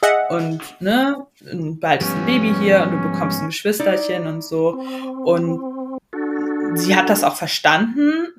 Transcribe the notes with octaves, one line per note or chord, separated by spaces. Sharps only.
G#4 D#5 E5 F#5
G#2 F3 G3 B3 C#4 G4
D#4 E4 D5
C4
D4 F#4 A4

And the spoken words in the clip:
und ne, bald ist ein Baby hier und du bekommst ein Geschwisterchen und so. Und sie hat das auch verstanden.